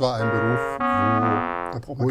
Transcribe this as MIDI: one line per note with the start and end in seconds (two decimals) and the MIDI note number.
0.19 0.76 49
0.19 0.70 70
0.80 1.50 59
0.80 1.20 61
1.22 1.75 41